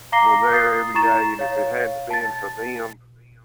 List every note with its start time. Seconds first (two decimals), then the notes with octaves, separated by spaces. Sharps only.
0.12 F5 A#5 D6 A#6 C7 G7
0.52 D#6 A6 C7
0.94 E4 A#5 C#6 A6 E7
1.39 C#5 F5
2.10 A5 A6